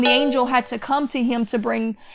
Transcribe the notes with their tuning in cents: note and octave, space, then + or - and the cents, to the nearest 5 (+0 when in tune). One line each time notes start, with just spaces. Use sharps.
B4 +0 D5 +0 G#5 +10